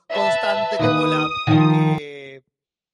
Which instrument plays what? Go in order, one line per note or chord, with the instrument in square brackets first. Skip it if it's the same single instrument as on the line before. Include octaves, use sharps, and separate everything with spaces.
[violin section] B4 E5 A5
[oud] D#2 B4 [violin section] D#6
[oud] D#3 F3